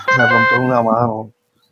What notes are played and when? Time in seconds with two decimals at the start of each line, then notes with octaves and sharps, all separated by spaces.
0.08 C5
0.19 F#5
0.31 C5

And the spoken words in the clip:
Se rompe una mano.